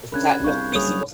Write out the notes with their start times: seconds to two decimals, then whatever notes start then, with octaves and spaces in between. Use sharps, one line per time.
0.12 C#3 C#4 D4 A#4 B5 F#6 G#6
0.44 C2 G#4 F5 C#6 G6
0.75 F#1 G3 G#4 C#5 B5 D#6 F7
0.87 F#3 D4